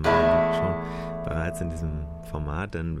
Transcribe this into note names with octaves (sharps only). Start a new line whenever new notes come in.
E2 G#3 A3 E4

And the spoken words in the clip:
Male schon bereits in diesem Format. Denn